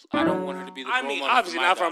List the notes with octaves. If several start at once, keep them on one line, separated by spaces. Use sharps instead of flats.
D4
E4
F#3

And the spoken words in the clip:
I don't want her to be the I role mean, model obviously for not for